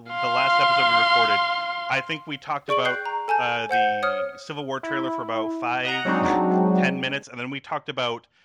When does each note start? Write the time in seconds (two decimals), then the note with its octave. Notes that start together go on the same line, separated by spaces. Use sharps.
0.12 F5 C6
2.68 G#4 D5 C#6 D7 F#7
2.85 G5 F#6 G6 C7
3.06 A#5
3.28 A4 G#5 A5 G6
3.69 C5 F#5 G6 C#7
4.03 C#5 D#6 F6 C#7
4.83 E4
5.85 D#5 F#5 A#5
6.05 F#3 G#3 C4 D4 D#4 F#4